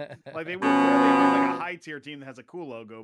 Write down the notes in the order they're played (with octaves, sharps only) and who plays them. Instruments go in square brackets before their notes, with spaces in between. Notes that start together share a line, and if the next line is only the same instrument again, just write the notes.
[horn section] B2 F3 B3 [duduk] C#4